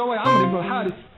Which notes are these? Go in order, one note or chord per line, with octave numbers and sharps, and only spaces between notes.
C3 C5
F4
G3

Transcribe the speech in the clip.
ovaj Amr ibn Haris